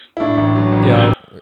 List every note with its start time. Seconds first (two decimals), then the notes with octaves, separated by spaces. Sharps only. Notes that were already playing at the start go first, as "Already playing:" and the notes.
0.17 E4
0.20 A2 D4
0.37 A1
0.55 F#3
0.72 A1
0.90 C3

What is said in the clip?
Já,